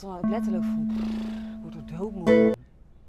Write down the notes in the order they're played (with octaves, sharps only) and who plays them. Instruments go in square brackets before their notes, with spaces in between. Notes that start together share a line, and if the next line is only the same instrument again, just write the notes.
[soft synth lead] A3
[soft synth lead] A3 [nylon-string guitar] E4 A4 B4